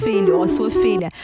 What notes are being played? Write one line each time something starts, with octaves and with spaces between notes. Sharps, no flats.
A4
G4
F#4
E4
D4
F#4